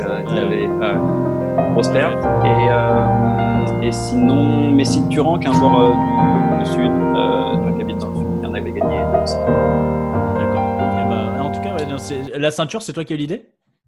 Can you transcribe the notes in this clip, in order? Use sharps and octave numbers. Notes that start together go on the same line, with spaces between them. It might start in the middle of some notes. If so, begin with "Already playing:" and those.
Already playing: F2 D#3 G3 A#4 C5
G4
F2 D#3 G3 F4
F4
D#4
F2 C3 G3 F4
D#4
D#4
C5
F2 C3 G3 D#5
C5
C5
C2 A#2 G3 A#3 G5
G5
A#5
C2 A#2 G3 A#3 G5
G5
F5
F5
A#1 A#2 F3 A#3
A#1 A#2 F3 A#3 G5
F2 C3 D#3 C4
F2 C3 D#3 C4 A#5
G5
A#5
A#5
F2 D#3 C4 G5
G4
D#4
F4
F2 D#3 C4 G4
A#4
A#4
C5
F1 F2 F3 A#3
F1 F2 F3 A#3
D#2 D#3 G3 A#3 D#5
F5
D#5
C5
D#2 D#3 G3 A#3 C5
G2 G3 A#3 F5
C5
G5
G2 G3 A#3 F5
F5
G5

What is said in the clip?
euh, il Ouais. avait ouais, grosse Ouais, perte. Et, euh, et sinon, Messi de Turan, qui est un joueur euh, du Sud, euh, tu vois, qui habite dans le Sud, qui en avait gagné deux aussi. D'accord. Et bah, en tout cas, ouais, la ceinture, c'est toi qui as eu l'idée?